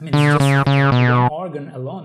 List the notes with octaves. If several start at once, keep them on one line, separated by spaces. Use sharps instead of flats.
D3
C#3
C#3
B2